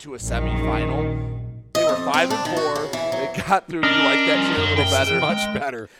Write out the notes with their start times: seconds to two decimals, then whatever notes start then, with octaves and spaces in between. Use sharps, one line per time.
0.24 A#1 F#2 D#3
1.75 D#5
1.89 F2
2.14 C4
2.30 D4
2.45 D#3
2.57 F#4
2.76 C#3
2.93 E3
3.12 F#3
3.83 C#4 D4 A#4 D#5
4.34 G2 F3
4.57 F#2 F#3
4.77 G5
5.29 G#3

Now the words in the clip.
to a semifinal. They were five and four. They got through. You like that chair a little This better? much better.